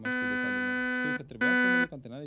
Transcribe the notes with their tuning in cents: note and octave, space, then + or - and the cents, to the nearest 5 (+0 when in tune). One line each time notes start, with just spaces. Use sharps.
B3 +30
B3 +15